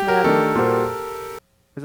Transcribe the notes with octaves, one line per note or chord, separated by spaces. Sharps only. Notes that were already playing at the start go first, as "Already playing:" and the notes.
Already playing: G4
A#4
D#3 A3 D4 A4
A#2 G3 A#3 F#4 C5